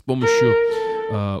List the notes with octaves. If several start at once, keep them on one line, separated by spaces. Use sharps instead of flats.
A#4
A4